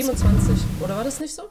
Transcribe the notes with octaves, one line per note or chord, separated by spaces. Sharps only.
D3
G2
A#2
F#2
D#3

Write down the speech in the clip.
27. Oder war das nicht so?